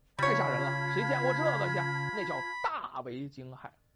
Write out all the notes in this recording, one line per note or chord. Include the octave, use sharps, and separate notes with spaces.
C#3 G3 F4 C#5 A5 B5 G#6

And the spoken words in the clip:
太吓人了，谁见过这个去？那叫大为惊骇